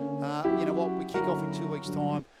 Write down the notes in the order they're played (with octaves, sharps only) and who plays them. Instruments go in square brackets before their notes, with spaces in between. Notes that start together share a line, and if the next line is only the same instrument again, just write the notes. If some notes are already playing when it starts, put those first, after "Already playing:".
Already playing: [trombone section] D3 A#3 C#4
[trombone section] F#3 C#4 F#4 [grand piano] E4 G4
[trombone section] D3 F#3 A#3 C#4 E4 [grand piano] F#4 A#4
[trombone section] G2 D3 F#3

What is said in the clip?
Uh, you know what? We kick off in two weeks' time.